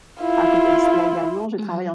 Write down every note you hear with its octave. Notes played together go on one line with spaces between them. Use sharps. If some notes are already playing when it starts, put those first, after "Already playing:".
E4 F4